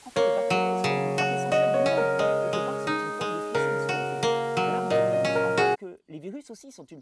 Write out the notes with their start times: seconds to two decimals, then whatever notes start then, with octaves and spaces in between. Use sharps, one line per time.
0.16 A#3 C#5
0.50 F#3
0.84 C#3
1.18 F#4
1.52 F#4 D#5
1.74 C#5
1.86 C#4
1.97 A#4
2.19 G#3 D#5
2.53 G#3
2.87 D#4
3.21 G#3
3.54 C#3 A#4
3.89 F#4
4.23 A#3
4.57 F#3
4.90 A#2 D#5
5.13 D#5
5.25 C#4
5.35 A#4
5.57 F#4 G#4